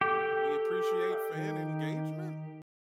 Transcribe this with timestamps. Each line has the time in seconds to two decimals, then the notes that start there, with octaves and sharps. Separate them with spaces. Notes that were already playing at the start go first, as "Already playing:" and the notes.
0.01 G4 A4
1.34 D#3